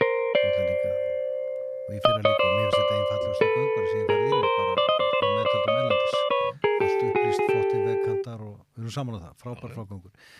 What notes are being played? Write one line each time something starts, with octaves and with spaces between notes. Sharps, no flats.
A#4 C5
C5 D5
D#5
C#5 D#5
C5 D5
C5 D5
A4 B4
G#4 A#4
B4
A#4 C5
C5 D5
D#5
C5 D5
C5
B4 C#5
C5 D5
C#5 D#5
C5 D5
C5 D5
B4 C#5
G#4 A#4
G4 A4
F#4 G#4
G#4
G4 A4